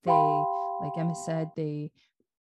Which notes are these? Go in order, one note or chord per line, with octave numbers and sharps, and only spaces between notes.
G4 F5 G5 B5 C6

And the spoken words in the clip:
They, like Emma said, they